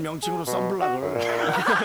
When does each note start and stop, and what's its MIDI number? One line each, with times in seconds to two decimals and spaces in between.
0.22 0.38 68
0.47 0.69 47
0.82 0.95 66
1.02 1.14 42
1.15 1.51 46